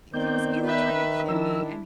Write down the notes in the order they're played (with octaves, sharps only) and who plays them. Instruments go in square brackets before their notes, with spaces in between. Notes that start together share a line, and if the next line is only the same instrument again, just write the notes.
[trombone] D#3 [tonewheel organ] B3 D5 G6 [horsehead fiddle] C4
[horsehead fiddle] B4 E5
[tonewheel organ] F3 A#4 E6 [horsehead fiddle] D4 E4